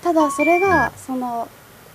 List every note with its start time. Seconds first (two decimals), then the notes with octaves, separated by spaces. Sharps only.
0.20 C#6
0.40 D7
0.71 G#6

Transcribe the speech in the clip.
ただそれが、その